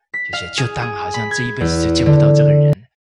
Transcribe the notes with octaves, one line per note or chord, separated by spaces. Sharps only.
B6
F5
G#4
G#4
B5
G#6
E2
D3